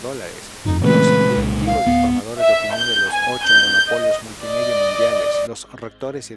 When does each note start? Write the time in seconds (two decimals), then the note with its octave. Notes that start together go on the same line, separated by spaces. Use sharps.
0.65 G1 F2 D#4
0.83 A#2 C#3 E3 G#3 A3 C4 B4
1.37 C2
1.67 F5
1.86 D1 B3
2.40 E5
2.73 G6
3.11 G#5
3.45 G6
3.88 D#5
4.41 D5 D#5